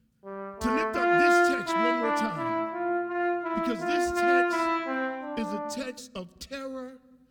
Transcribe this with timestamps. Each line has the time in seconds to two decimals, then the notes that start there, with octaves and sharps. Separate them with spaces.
0.24 G3
0.60 A3
0.95 F4
1.67 E4
2.02 D4
2.37 E4
2.73 F4
3.09 F4
3.44 E4
3.80 F4
4.15 F4
4.51 E4
4.86 C4
5.22 D4